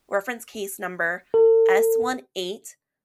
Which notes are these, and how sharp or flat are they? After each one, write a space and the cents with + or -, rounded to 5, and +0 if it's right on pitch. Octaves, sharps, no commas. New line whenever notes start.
A4 +45